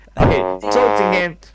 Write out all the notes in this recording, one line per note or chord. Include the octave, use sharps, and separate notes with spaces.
F#2
G#2